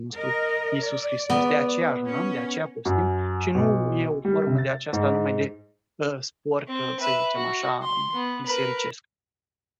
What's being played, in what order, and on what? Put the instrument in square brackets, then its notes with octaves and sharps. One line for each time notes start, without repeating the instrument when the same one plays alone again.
[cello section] A#4 D#5
D5
[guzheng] B3
[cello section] C#4
[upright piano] F#2
B1
G3
C3
A6
G#2
[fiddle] C4
B4 E5
F#4
C6
B3
A#4 B4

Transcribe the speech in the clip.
nostru Iisus Hristos. De aceea ajunăm, de aceea postim și nu e o formă de aceasta numai de uh, sport, uh, să zicem așa, bisericesc.